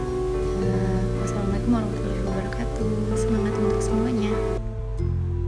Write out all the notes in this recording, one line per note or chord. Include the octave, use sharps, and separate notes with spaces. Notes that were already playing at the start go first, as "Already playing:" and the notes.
Already playing: D3 F#4
A3 D4
D3
A3 D4
D3
A3 D4
D3
A3 D4
G2 A4
G4
F#3 A3 E4 A4
G4
G2 A4
G4
F#3 A3 E4 A4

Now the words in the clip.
Uh, wassalamualaikum warahmatullahi wabarakatuh. Semangat untuk semuanya